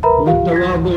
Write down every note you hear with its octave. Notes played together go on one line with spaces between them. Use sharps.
A#4 B4 E5 A#5 B5
F4 G4 F5
G#6 A#6 B6